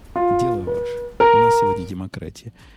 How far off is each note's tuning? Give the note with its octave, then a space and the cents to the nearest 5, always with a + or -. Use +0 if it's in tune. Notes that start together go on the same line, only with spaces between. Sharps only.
F4 +10
B4 -40
A#4 +0